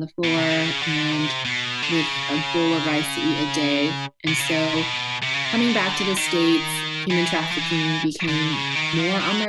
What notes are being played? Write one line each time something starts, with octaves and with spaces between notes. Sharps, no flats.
B2
C3
C#3
D3
C3
B2
D3
C#3
C3
C#3
C3
B2
C3
C#3
C3
D3
D#3
E3
F3
E3
D3
C#3
D#3
F3
F3
F#3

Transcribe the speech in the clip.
the floor and with a bowl of rice to eat a day. And so, coming back to the States, human trafficking became more on my